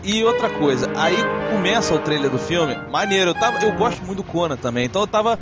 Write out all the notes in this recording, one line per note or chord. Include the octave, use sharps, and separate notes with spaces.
D#3 G#3 D4 B4
C5
D5
D#5
D#5
F5
G5
D3 F3 G#3 G#5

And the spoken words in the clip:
E outra coisa, aí começa o trailer do filme, maneiro. Eu tava, eu gosto muito do Conan também, então eu tava.